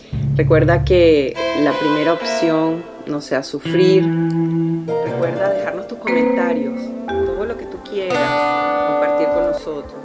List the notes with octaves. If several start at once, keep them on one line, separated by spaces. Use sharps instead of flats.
C#2 A2 C#3 G#3
E4 C5
B4 C5
A#3 E5
E3
A#4 D#5 F5 G5 A#5
C3 F3 G3 G#3 A#3 B3
D#2 G#2 D#3 G#4 C5 D5
D4 F4 D5 E5
G4 F5
A#3 C4 B4 C5
E2 G4
B3 D4